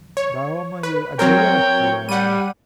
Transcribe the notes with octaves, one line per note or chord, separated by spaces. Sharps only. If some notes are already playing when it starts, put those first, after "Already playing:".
C#5
B4
F#3 C4 A#4 C#5 G5
G3 F#5 D#7